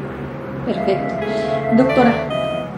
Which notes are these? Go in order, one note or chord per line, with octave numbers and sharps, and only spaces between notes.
G#3 E5 F5
A3 G#4
D5
E3 F#3 D#5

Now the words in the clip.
Perfecto. Doctora,